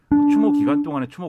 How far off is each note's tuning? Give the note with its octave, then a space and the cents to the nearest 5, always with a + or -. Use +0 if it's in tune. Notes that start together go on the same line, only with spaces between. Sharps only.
D4 -20